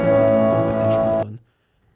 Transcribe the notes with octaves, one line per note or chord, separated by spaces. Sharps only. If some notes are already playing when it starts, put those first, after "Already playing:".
Already playing: A2 E3 C#4
A2
A2
E3
A2
A2